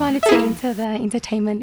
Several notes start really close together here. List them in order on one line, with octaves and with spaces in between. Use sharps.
E5 A4 G#4 E4 A#3